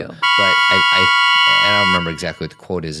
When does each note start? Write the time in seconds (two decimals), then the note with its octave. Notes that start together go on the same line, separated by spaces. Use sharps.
0.23 B5 C#6 F6